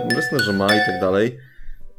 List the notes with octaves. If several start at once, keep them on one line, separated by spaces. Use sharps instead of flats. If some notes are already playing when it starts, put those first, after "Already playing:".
Already playing: B4 F#5
A6
F#6
C5 F#5 A6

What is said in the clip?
jasne, że ma i tak dalej.